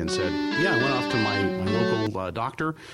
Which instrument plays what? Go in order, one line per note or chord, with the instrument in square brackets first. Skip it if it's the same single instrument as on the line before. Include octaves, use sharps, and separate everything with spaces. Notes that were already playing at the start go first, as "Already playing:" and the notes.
Already playing: [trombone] F#3
[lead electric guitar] F#4
[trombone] G3 [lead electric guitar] D4
[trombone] A3 [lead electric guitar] E4
[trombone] G3 [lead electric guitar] D4
[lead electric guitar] C4
[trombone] F#3
[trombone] F#3 [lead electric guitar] A3